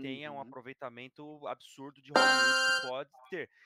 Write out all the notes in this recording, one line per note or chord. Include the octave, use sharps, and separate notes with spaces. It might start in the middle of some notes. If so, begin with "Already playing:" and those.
C4 F6 G6